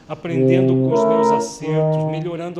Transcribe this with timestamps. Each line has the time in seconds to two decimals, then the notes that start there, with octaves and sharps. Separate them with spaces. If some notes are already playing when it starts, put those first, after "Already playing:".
0.28 C3
0.90 A3 C#4 E4 A#4
1.61 D#3